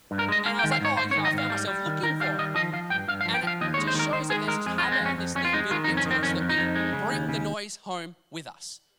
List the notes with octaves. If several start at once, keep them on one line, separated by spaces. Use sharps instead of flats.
G2
A#4
G#3 D#5
G#3 F5
G5
D#3
F5
G#2 C#5
G#2 C5
C#5
D#3
D#5
G#2 F5
G3
G3
D#3
D#3 A#4
G3 F5
D#3 D#5
F3 D#5
F3 F5
G2 G5
G2 F5
F5
F3
G5
F3 F5
D#2 D#5
C#5
G#3
C5
D#3 A#4
D#3 C5
G#3 G#4
G#3 A#4
F2 G#4
F4
G#3
C4
F2 C#4
F2
F2 C#4
F4
G#3 D#4
D#3 F4
D#4
F2
C#4
D#3 C4
F2 C#4
F2
D#4
F2
G#3
C#3
D#2
C#3